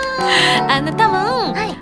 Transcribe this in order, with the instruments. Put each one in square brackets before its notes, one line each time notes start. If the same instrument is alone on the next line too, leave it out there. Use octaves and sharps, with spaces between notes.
[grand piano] F#3 [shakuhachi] G5
[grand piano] D3
[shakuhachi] F#5
[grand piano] A3
D3
F#3
[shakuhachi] A5
[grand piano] D3 [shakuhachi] G#5
[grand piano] A#3 [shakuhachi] G5
[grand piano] F3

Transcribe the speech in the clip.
あの多分、はい。